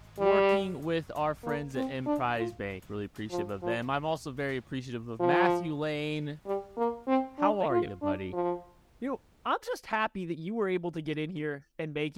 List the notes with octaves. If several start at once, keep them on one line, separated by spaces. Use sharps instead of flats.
G3
A#3
C4
D4
F4
F3
F3
F3
G3
A#3
C4
D4
F4
D4
F3